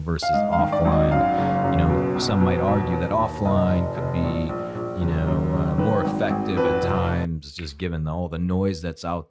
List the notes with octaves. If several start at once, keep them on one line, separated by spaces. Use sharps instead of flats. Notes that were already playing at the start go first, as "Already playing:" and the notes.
F5
G#2 D#5
F5
D#3
D5
G#1
D#5
F#2 F5
F#1
F#2
B2
B1
B2
D#2
D#2
D#2
F1 D#5
F1
F1
A#1
A#1
A#1
F#1
F#2
F#1
D#3 B4
G#1
G#1
F2 B4
F1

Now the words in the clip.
versus offline. You know, some might argue that offline could be, you know, uh, more effective at times, just given the, all the noise that's out